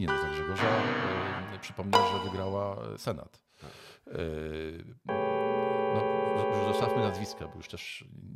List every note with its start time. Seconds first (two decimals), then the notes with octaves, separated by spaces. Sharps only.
0.08 G4 B5 F#6
0.58 G1 C2 F#2 B2 D#3
1.93 A#3 B5
5.09 A3 G4 G#4 B4 C#5 G5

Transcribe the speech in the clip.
nie, no za Grzegorza y, przypomnę, że wygrała Senat. Y, no, zostawmy nazwiska, bo już też